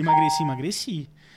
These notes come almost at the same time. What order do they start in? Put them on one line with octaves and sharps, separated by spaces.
G#6 A#5 G5